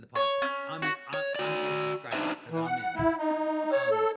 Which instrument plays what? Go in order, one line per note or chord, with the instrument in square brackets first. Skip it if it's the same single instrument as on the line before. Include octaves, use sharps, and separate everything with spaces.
[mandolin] C#5
C#4
F#4
[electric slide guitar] C#5
F#4 D5
D4 D#4 B4 C5 E5
[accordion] E3
F#5
E4
D#4
C#5
A4